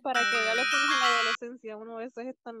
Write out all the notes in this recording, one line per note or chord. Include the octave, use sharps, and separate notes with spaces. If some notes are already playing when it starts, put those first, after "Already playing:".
E6 F#6 G6 A#6 D7 E7
D#6 D7
F#6 A#6 D#7
D6 F6 F#6 A#6 E7 G7
C#6 D6 G6 G#6 C7 G7
C#6 E6 F6 B6 F#7 G7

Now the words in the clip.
Para Ay, que vean los que uno en la adolescencia, uno a veces es tan